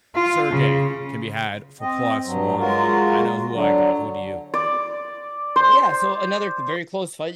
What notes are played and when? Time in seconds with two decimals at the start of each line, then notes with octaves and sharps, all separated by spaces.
0.15 F4
0.51 C#3
1.81 C4 D#5
2.26 G2 F#3
2.59 F#3 G#3 F4 F#4 A#4
3.53 D3 F#3
4.54 D5
5.56 C5